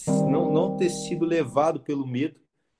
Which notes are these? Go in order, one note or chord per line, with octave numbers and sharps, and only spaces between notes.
D#3 G3 C4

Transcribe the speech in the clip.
não não ter sido levado pelo medo